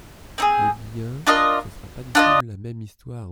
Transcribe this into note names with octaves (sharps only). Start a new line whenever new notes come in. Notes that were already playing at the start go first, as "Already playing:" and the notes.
C4 D#4 G#4
D4 F4 A#4 D#5
D4 F4 A#4 D#5